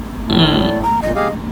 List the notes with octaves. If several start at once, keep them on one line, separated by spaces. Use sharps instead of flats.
A2
D5
A#5
A#2 D#5
G4 G#4 D#5 F5